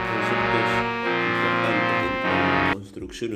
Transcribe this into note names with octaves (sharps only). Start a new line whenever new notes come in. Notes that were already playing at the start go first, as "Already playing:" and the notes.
Already playing: A#2 F#3
G#3
A#3
A#2 F3 C4
F#2 C#3 F3 D#4